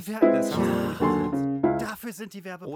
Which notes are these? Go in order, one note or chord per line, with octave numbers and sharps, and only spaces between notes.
G#3 C4 E4 G#4 B4 E5
F2 A#2 G3
D#2 D3 F#3 A4 G#5 C6
C#3
C#2 E4 F5